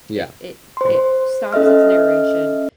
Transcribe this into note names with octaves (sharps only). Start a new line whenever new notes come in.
C5 C6
C#4 A4 D#5 E5 F6